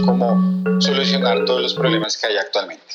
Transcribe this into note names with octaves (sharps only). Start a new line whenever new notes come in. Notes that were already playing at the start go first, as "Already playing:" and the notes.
Already playing: F#3 G#4
F#3
F#3 A4
C#5
F#3
B4
G#4
D4 A4
A4
E3 A4
E4